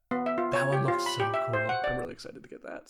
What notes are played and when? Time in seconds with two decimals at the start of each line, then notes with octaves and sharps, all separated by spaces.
0.11 B3
0.26 E5
0.38 F4
0.53 C#5
0.73 G4
0.88 F4
1.06 B5
1.20 G4
1.34 E5
1.53 C5
1.69 F#5
1.84 D5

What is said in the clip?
That one looks so cool. I'm really excited to get that.